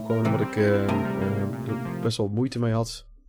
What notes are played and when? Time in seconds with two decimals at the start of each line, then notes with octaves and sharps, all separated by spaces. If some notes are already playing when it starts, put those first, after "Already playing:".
Already playing: A2
0.10 A#4
0.25 C3 E3 G3
0.42 C4
0.57 E4
0.73 C4
0.89 A2 C3 A#4
1.05 G3
1.21 A#3
1.37 A#2
1.53 A#2
1.69 A#3
1.85 F3